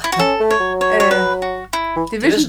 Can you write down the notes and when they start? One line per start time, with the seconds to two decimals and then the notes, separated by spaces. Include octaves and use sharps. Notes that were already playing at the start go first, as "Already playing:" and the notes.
0.04 E4
0.12 F#4
0.19 C#4 A4
0.40 A3
0.50 C#5
0.60 F#3
0.81 C#5
1.00 C#5
1.11 B4
1.42 F#4
1.73 E4
1.96 E3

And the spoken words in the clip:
äh, Division Division.